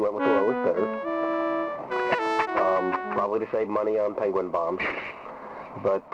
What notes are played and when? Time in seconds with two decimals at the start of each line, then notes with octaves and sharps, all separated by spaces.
0.19 C#4 B4
0.47 B3
0.76 A3 C#5
1.05 E4 D5
1.90 F#4 B4
2.19 E4 A4
2.47 E4 F#4
2.76 C#4
3.04 G#3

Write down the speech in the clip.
went with the lowest bidder. Um, probably to save money on penguin bombs. But,